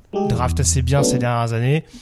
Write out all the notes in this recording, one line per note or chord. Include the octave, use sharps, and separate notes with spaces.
G3 G#3 G4 G#4
E2
F#3 A3 B3 C#4 D4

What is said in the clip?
draft assez bien ces dernières années.